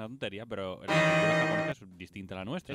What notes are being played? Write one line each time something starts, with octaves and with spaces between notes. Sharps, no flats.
F#2 D#3 E3 G3 D#5